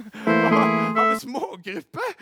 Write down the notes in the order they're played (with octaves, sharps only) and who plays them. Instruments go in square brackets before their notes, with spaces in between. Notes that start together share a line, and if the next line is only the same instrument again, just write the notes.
[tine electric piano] E3 A#3 [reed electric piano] A3 [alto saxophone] E4 [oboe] C5
[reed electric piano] A3 C6 [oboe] G#4
[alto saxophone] A4 [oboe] E5